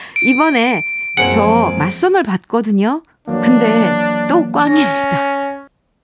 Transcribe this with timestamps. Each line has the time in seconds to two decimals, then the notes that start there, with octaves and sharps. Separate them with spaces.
0.16 D7
1.17 F#2 F3 G#3 A#3 C4 G#4 F#5
3.28 E3 F#3 A#3 D4
4.67 C#4 A#6